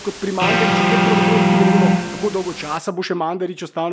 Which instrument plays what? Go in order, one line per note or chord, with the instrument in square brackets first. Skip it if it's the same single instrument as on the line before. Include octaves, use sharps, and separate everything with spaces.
[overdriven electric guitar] F3 G3